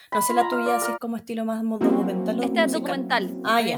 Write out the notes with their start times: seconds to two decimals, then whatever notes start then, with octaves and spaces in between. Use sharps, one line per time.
0.12 B5
0.29 F4
0.41 A#5
0.52 F5
0.66 D5
0.82 A#4
1.81 F#3 A#3 C4 C#4 E4 F#4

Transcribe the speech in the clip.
No sé la tuya si es como estilo más documental o Este es documental. Ah, ya.